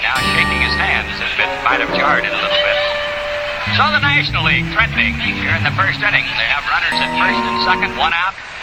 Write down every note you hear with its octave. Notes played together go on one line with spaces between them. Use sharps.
D2 G3 D4 A#6
G#4 C#5 F#5 A#5
C#4 D4 G#4 B4
F3 F#3 E4 B4 D5
D5
G#2
D3
A#1
E3
C#2
A#3
G2
G#2
C#3
A5
E2 B3 D#5 A#5 B6
A#3 F#4 D5 C6 F6
B1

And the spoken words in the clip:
now, shaking his hand as if it might have jarred it a little bit. So the National League threatening here in the first inning. They have runners at first and second, one out.